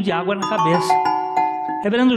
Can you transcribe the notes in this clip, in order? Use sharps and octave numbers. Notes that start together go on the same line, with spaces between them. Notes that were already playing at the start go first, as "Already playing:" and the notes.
F#4
D#4 B5 D#6
A5 C#6
F#4 G#5 B5
F#5 A5
D#4 G#5 B5
D#4 F#5 A5
D#4